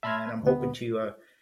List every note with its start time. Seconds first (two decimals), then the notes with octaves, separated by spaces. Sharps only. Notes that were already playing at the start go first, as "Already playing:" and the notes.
0.03 E5 A5 B5 C6 F6 G#6
0.43 D2 B3